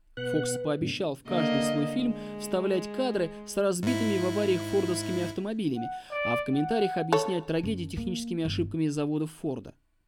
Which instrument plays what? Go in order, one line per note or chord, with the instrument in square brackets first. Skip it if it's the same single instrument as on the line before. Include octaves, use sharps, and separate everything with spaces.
[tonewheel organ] B2 F#5 F#6 [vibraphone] B4
[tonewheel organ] G#2 B2 D3
[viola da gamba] D3 A#3 D#5
G#3
[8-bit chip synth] G#2 E4
[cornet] F#5
D5
F#5
[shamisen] A4 C#5 [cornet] A5
[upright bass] F#2
A#3
G1